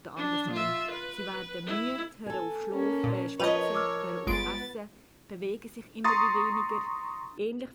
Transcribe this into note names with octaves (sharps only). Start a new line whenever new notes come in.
D4
F4 E5
B4
E4
A4 G#5
A#3 C#4
A#2
F3 F4 A#4 B4 C#5 D#5 F7
D6 E6 F6
G1 G#3 B3 F4 A6 D7
A#5 C6 C#6 D#6 A6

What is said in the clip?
den anderen, sondern mhm. sie werden müde, hören auf Schlaf, äh, schwätzen, hören auf Essen, bewegen sich immer wie weniger. Ähnlich